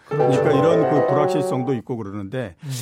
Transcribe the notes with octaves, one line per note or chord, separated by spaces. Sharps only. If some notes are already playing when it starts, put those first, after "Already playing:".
A4
B2 G4
G2 A4
F#2
G2 C5
A2 D#5
C3 F#5
E3 D#5
F#3
G4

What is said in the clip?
그렇죠. 그러니까 이런 그 불확실성도 있고 그러는데 음.